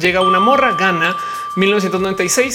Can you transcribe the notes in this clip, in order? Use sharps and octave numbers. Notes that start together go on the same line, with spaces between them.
D6 G7